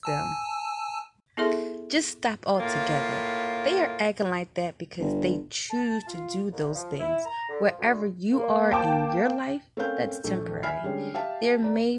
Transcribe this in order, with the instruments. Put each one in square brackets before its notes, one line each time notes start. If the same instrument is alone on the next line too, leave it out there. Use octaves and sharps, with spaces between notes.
[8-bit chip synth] G#5 A5 E6
[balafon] B3 E4 G#4 A4 E5 C6
[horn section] A2 A#3 F4
[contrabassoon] G1
[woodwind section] A5
F4
C2
F3
E4
A#5
D3
F3
D2
[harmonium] A#3
[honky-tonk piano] G5 A5 D6
[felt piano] A3 C4 C#4 A#4 F5 G6
A#1 A3
E5 G#5 B5 F6 C7
D3 G3 G#3 C#4
G4 E5 F5 A5
A#3 D5 A#5